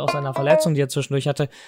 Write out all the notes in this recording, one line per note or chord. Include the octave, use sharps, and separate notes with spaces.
F4
E4
D#4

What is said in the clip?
auch seiner Verletzung, die er zwischendurch hatte,